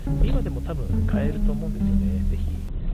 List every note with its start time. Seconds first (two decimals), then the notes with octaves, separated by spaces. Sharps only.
0.07 C2 D3 C#4
0.89 F2 A3
1.13 G#3
1.80 D#2 G3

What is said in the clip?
今でも多分買えると思うんですよね。ぜひ